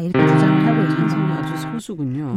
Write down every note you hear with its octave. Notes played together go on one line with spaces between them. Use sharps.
C3 D#3